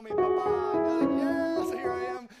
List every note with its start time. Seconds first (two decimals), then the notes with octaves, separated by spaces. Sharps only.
0.10 G#4
0.18 F#4
0.46 G#4
0.74 E4
1.01 C#4
1.29 E4
1.56 F#4
1.84 F#4